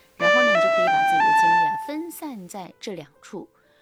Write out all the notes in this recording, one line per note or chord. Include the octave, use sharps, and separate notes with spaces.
D5
E5
G5
A5